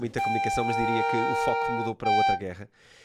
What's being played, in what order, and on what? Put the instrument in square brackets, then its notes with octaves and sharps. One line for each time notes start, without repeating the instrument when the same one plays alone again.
[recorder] G5
[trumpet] A#4
G5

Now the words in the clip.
muita comunicação, mas diria que o foco mudou para outra guerra.